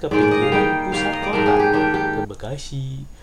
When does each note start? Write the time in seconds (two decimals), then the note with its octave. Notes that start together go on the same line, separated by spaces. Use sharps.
0.11 G#2 D#3 G#3 D5
0.21 D5
0.31 D#5
0.42 F5
0.52 D#3 G3 A#3 G5
0.92 D#3 G3 A#3 F5
1.03 F5
1.12 D#5
1.22 D5
1.33 G#2 D#3 G3 D4 A#4
1.46 G#4
1.60 G4
1.73 G#2 D#3 G3 D4 G4
1.94 G4